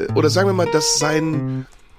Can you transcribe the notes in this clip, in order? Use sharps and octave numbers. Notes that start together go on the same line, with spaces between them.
A2
A#4
B4
C3